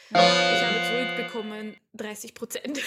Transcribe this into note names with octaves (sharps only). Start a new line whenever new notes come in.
F3 B3 C#5 F5